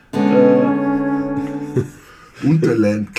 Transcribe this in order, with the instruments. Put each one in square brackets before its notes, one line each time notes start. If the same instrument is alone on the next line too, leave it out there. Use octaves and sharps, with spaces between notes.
[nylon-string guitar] D3 G#3 B3 [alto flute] C#4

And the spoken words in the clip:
Äh, Unterland.